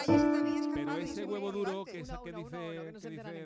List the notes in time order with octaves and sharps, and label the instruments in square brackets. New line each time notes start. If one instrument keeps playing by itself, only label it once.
[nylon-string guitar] D4 E4